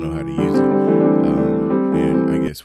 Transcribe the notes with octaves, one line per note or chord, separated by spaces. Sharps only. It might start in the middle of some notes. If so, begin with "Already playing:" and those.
Already playing: E3
D3 G3
G3 C4
G3 C4
E3 A3
D4
G3 C4
A3 D4
G3 C4
E3 A3
G3 C4